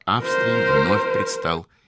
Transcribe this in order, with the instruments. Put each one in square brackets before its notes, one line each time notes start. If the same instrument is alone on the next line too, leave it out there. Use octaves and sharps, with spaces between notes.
[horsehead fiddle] A#4 C5